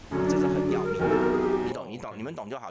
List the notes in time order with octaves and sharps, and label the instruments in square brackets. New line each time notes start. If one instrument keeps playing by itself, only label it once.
[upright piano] F#2 D3 F#3 [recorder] C#4
[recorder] D4
C#4
D4
G#4
A#4
[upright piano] E2 C3 D#3 F#3 [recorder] A#4
[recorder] A4
A#4
G#4
G4